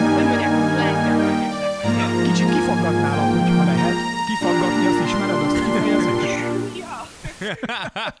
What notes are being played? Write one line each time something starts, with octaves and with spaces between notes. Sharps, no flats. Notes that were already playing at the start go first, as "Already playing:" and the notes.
Already playing: G2 D#3 G3 A#3 D#4 G#5
G5
D5
G#2 F3 A#3 A#5
A#5
G#5
G5
G5
A#5
A#2 G3 D4
C6